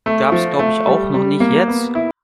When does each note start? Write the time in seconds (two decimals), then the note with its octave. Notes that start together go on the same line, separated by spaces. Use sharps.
0.06 A3
0.32 F3
0.59 A3
0.87 G3
1.14 G3
1.40 A#3
1.68 B3
1.95 E4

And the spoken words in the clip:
gab's, glaube ich, auch noch nicht jetzt.